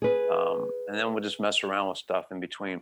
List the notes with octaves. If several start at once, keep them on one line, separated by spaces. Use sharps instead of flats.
G#4 B4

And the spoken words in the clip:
Um, and then we'll just mess around with stuff in between.